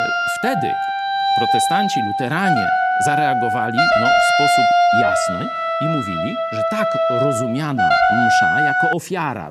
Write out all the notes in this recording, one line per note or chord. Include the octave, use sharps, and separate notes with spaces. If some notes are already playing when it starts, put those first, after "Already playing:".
Already playing: F5
G5
F#5
F5
F#5
F5
E5
F5
D#5
E5
F#5
F5
F#5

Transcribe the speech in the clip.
wtedy protestanci, luteranie zareagowali no, w sposób jasny i mówili, że tak rozumiana msza jako ofiara